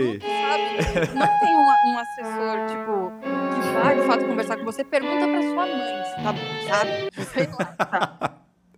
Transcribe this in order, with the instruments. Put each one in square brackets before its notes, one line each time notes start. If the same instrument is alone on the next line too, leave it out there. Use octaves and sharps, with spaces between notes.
[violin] A3 G#4
[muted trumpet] G#5
A3
[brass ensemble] F#3 G#3 C4 [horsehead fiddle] C#4 C#5
[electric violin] D4 B4
C#5 F#5
[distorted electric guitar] D#2
A4
D#5
G4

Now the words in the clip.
minutos, sabe? Não tem uma, um assessor, tipo, que vá de fato conversar com você, pergunta pra sua mãe se tá bom, sabe? Sei lá, tá.